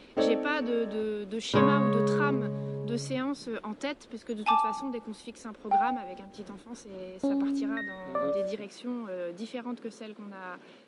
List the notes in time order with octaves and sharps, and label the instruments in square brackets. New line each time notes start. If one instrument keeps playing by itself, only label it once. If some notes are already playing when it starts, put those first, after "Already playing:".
[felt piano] C4 D#4 A4 C#5 D5
[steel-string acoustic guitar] C#3 G#3 C#5
[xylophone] G#5 A5 D6
G5
[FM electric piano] C#4
A#6
D5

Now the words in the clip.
j'ai pas de, schéma ou de trame de séance en tête puisque de toute façon dès qu'on se fixe un programme avec un petit enfant ça partira dans mhm. des directions euh, différentes que celles qu'on a